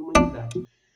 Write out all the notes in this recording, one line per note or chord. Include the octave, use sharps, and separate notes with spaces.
D4